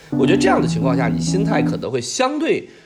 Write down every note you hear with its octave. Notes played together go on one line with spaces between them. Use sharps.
C#3 B3 D4
D2
E3
E3 C#4
D2 B3
E3 C#4
E3 B3 D4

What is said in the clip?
我觉得这样的情况下，你心态可能会相对